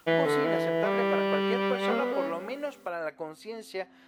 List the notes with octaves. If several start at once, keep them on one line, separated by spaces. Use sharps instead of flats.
E3
D3
E3
G3
A#3
B3
C#4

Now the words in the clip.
cosa inaceptable para cualquier persona, por lo menos para la conciencia